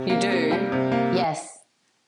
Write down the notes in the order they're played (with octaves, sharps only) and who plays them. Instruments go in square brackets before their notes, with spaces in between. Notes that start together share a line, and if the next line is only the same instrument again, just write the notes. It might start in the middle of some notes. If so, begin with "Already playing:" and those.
Already playing: [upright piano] C3
A#3
C3
G3
C3
A#3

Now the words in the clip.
You do? Yes.